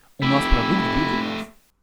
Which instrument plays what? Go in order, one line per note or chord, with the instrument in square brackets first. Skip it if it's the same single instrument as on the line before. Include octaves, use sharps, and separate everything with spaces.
[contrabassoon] F1 [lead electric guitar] A3 G4 [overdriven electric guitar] E4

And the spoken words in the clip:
у нас продукт good enough.